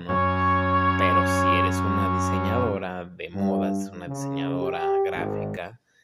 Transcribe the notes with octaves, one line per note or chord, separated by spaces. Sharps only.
F#2 C#4 C#5
G2
C#3
G4
G#1